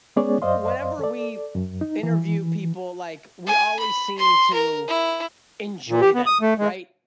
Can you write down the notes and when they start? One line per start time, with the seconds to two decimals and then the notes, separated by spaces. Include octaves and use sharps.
0.16 G#3 B3 C#4 G#4 C#5 D5
0.42 F#2 C5 D5 D#5 F5 C6
1.00 A4 D5
1.55 F#2
1.81 D#4
2.03 E3
3.47 G#5
3.79 B5
4.18 C6
4.54 A#4
4.88 E4
5.88 A#2
6.01 G4
6.14 B3
6.26 D#6
6.41 A3
6.58 G#3